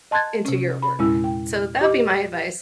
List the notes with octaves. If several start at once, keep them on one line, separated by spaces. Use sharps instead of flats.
D#5 A5 C6 F#6 G#6 A6
C3 C#4
B5
E2 A#2 G#3 C#4 E4
G5
G4 D#5 D6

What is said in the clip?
into your work. So that would be my advice.